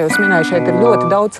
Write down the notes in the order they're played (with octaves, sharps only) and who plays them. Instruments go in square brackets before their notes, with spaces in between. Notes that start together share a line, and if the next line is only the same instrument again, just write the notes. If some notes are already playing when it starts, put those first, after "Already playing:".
[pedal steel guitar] B3 D4 F#6
[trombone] B2
[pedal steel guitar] D6